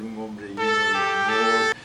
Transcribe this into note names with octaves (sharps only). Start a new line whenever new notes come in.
A4
G4
A4